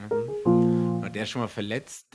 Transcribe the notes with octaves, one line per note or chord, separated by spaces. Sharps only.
A#4
G#4
A#2 F3 F4